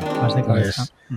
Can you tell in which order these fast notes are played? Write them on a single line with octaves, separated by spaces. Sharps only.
D#3 D4 C4 G#3